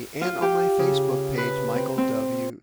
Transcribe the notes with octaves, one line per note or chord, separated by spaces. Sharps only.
F4
G4
C#3
B4
C4
C4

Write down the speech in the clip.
and on my Facebook page, Michael W.